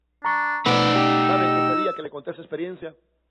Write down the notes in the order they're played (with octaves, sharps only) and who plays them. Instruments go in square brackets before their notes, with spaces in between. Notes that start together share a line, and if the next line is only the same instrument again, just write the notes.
[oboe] D4 [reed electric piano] A#5 C#6
[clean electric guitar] F2 B4 [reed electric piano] B2 A3 F#5 [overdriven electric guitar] D#4 D5 [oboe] E6
[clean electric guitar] G4